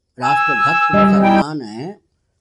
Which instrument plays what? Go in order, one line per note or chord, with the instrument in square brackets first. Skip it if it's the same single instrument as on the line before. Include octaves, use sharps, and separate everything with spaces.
[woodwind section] G#5 E6
[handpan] G3 D#5
[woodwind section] D#4 E4 G5